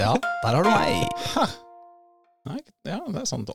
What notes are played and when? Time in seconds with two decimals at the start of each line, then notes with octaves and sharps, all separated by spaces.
0.23 F5
0.64 F4 A#4 F5 C6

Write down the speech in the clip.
Ja, der har du meg. Nei, ja, det er sant.